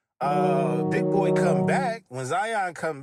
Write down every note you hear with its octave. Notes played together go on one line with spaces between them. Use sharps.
D#3 F#3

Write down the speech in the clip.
uh Big Boy come back, when Zion come